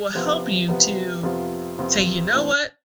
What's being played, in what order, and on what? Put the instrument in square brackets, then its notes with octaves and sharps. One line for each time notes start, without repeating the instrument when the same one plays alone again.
[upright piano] C3 F3 B3
C3 F3 B3
F2 C3 F3 B3 F4
F2 C3 F3 B3 F4
A2 E3 A3 C4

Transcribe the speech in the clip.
will help you to say, you know what?